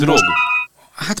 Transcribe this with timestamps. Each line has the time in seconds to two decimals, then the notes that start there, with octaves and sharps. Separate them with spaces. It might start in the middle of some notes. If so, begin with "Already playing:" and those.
0.08 F5
0.15 E6
0.22 F6
0.29 B5
0.36 D#6